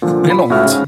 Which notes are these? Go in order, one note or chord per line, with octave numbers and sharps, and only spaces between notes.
A#2 D3 F3
B5
C#2 A2 F#4 E5 F6
G#2 C#3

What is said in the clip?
det är långt.